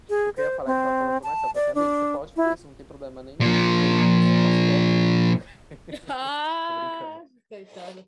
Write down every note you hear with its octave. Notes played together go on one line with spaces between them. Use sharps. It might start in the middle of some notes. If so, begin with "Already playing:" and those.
G#4
C5
C4
A5
D5
D4
E4
A#2 F3